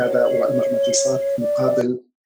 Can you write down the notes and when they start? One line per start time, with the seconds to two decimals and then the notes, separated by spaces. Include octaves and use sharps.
0.01 C#5
1.39 D5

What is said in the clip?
هذا والمغناطيسات مقابل